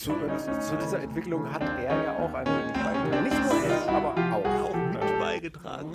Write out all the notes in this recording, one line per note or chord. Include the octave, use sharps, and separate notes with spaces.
D4 E4
D3 G3
C#4 D#4
D2 C#4 D#4
C#3 E3 A3
D2
C#3 E3 A3
D#2 C4 D4
D#3 G#3 C#4 D#4
D#2
D#3 G#3 C#4
D2 C4
C#4
C3 D#3
C4 D4
D2 C4 D4
D4 E4
C3 D#3
D#4 F4
C2 E4 F#4
C3 F3 F4 G4
C2 F#4 G#4
C3 F3 G4 A4
G#2 G4 A4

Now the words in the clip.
Zu, zu, dieser Entwicklung hat er ja auch ein wenig er auch beigetragen. Nicht nur er, aber auch. auch mit Ja. beigetragen.